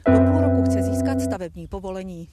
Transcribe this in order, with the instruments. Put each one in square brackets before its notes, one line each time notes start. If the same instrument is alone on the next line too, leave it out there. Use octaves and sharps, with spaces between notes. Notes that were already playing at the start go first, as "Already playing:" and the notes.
[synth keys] F#2 C4 B4 E5